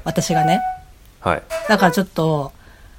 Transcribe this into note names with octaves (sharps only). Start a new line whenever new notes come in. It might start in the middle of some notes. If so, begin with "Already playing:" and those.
E5
F#5
E5
D5
B4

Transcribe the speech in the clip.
私がね。はい。だからちょっと